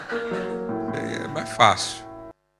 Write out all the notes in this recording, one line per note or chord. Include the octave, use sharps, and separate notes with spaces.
A#3
F#3
A#3
A2
A2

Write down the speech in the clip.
É mais fácil.